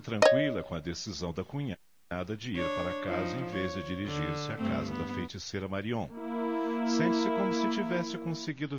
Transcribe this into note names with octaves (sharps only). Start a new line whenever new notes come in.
C#5 D#5
D4 C#5
F3 D#4
C#5
D3
G2 A3 C4
B3
A#3 E4